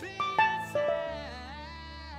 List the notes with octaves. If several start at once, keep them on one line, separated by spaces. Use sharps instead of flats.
D6
A5
D5
E5